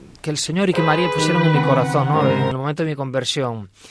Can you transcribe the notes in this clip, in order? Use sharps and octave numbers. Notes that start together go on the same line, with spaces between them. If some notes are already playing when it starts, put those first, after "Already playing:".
G#4 B4 C5
D#3 G4
C#3 C4 F#5
G#2 C#3 A#4 C5